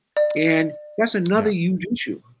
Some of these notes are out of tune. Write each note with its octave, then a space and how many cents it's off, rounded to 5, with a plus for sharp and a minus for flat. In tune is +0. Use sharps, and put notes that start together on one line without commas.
D5 +30